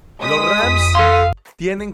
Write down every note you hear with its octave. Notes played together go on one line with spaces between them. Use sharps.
G#3 D#6 B6
F2
A4 F5 C6